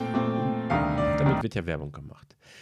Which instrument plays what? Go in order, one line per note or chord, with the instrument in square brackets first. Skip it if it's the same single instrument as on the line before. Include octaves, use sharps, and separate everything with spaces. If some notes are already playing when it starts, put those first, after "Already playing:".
Already playing: [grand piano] A#2 A3 C4 G5
A#2 A3 C4
D2 C3 D#3 G3 F5
D5
C3 D#3 G3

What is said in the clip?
damit wird ja Werbung gemacht.